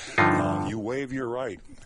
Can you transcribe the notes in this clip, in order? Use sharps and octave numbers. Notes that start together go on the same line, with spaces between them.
G2 D3 F3 D#4 F4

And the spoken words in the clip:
Uh, you waive your right